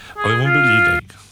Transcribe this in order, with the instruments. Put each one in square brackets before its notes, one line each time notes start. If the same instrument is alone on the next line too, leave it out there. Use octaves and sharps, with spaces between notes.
[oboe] G#4
F4